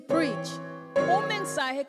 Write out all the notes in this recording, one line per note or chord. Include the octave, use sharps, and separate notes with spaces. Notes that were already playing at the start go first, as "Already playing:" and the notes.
E3 C4 C#5
D#3 F#3 C4 C#5